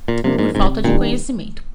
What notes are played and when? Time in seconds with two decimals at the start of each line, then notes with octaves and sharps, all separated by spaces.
0.08 A#2
0.24 C3 F3 A#3 D4
0.39 G#2
0.54 G#2 C3
0.84 A#2 D#3 G3 D4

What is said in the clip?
por falta de conhecimento.